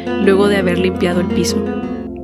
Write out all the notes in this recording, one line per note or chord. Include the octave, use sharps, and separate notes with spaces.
B3
D4
F3
A#3
G3
B3
G3
A#3
G#3
B3
F#3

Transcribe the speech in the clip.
luego de haber limpiado el piso.